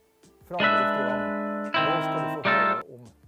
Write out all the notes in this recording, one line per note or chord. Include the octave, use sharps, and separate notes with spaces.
G#3 D4 B4 E5
D#3 C4 E4
G3 A3 D#4 F4 A4